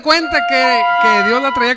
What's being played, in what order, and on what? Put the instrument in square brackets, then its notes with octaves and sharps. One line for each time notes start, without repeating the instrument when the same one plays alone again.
[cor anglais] F5
[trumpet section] B5